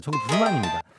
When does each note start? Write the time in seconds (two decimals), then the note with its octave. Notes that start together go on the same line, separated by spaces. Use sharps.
0.13 C5
0.29 G#4 A#4 D#5 E5
0.46 G5
0.63 A5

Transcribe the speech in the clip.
저거 불만입니다.